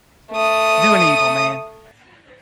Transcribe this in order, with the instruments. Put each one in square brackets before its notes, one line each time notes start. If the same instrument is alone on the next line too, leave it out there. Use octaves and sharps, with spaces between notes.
[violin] A3 D#6